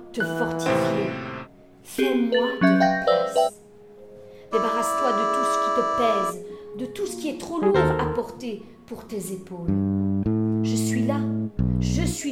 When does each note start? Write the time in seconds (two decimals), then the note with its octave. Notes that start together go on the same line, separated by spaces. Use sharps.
0.20 E3 F#6
0.66 D#2 A2 C3 C4
1.98 C4 G4 G#4
2.32 B4 A6 F#7
2.61 F#3 C#4 E5 G6
2.80 E5 F5 G5 G6 A#6
3.07 B4 C5 D5 E6
3.36 B4 E5 G5
4.52 E4 D5
7.62 G3 G#4
7.74 D#2 D#3 A4 A#4 C5
9.68 G2
10.26 A2
11.59 B1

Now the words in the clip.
te fortifier. Fais-moi de la place. Débarrasse-toi de tout ce qui te pèse, de tout ce qui est trop lourd à porter pour tes épaules. Je suis là, je suis